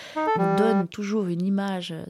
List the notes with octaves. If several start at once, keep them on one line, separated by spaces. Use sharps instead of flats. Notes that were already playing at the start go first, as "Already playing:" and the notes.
D#4
A4
G3